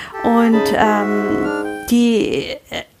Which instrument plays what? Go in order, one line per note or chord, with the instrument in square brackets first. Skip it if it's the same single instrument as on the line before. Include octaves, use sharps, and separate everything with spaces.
[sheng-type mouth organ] G4 A4
[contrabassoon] C#3 [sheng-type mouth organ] D#4 A5 B5
[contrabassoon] G#2 [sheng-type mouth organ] F#4 E5
[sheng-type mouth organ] D4 F6
G5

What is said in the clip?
und ähm, die äh,